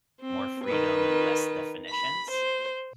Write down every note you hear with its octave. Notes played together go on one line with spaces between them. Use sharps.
C4
D#3 B4
B5
C5